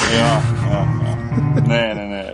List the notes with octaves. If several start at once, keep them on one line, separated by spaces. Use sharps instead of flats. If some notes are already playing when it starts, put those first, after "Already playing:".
A#2 D3
A#2
A#2
A#2 D3
A#2 D#3
A#2
A#2
A#2
B2 D3
B2
B2